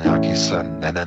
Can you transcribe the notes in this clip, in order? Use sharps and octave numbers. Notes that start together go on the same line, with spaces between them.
A2 E3 A3 C#4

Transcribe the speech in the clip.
nějaký sen. Ne, ne,